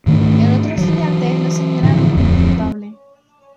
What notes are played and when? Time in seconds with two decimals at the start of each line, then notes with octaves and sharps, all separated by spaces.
0.06 G#2 D#3 A3 D4
0.78 E3 F#3
1.83 A2 D3 E3 F3
2.15 D1 F2 C4